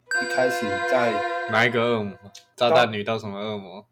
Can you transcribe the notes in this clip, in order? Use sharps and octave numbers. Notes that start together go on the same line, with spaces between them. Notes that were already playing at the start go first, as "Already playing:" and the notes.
F4 B4 G6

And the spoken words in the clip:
一开始在哪一个恶魔？炸弹女到什么恶魔？